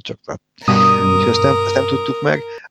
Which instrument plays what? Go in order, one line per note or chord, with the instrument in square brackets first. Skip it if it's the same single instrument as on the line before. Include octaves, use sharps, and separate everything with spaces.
[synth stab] G2 B2 [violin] A#4 [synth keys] D#6 D#7